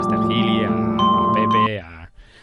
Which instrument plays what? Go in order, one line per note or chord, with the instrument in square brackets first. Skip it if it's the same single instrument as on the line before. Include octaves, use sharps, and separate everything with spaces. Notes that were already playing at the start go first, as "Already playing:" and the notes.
Already playing: [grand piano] A#1 G3 [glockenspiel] D6
[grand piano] A2
A#1
G3
A#1
A2
A#1
[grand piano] G3 [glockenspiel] C6
[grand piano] A#1
A2
[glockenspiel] C6